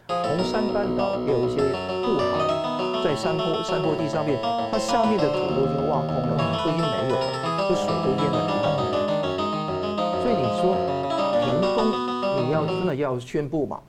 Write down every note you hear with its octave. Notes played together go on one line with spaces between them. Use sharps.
F3 G#4
A2 A4
B1 A#4
B2
B1
B1
G3
B1
B2
B1
F#2 A4
F#3
F#3
B3
F#2 D5
D#3
D#5
D#3 E5
B3
F#3
A3
A2
F#3
A3
A3
F#3
A2
A2
A2
A2
A#3
A2
A2 C5
A#3 B4
A2 B4
D3 C5
F#3
D#2
D#2
D#2
D#2
D#2
D#2
E3 C#5
A3
B4
E3
A3 A4
C3
C3 B4
A#4
C3
A4
E3 G#4
G3 G4
G#2
E3 G4
G#2
E3 E4
G#2 D#4
G3 D4
G#2 C#4
F#2 D#4
G#3 D4
D#3 D4
F#2 C#4
G#3 D#4
D#3
F#2
G#3
F3 D#4
F#2
F3
G#3
F3
F#2
C#3
C#3
E4
G3 D#4
A#2 D4
C#4
B1 D4
G3 F#4
B3 F#4
B3
B3
G3
D#3
A1
F#3